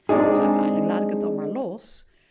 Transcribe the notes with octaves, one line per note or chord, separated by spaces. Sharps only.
G#3 C4 D4 D#4 G#4